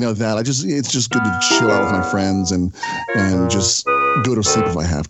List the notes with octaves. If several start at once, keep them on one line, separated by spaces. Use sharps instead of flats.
B3 F6
E4 G4 F5 A#5
B3 C#4 G#4 A#4 D5 F5
A#5
F4 A#4 C#5
A#2
C#2 B4 D#6
D2 D#3 A4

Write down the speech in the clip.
know that I just it's just good to chill out with my friends and and just go to sleep if I have